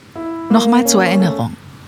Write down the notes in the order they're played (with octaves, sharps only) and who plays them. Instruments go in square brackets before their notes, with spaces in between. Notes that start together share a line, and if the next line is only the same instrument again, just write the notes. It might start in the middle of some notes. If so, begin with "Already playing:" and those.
[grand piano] E4
A#3
C#4
A3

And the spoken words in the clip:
Nochmal zur Erinnerung.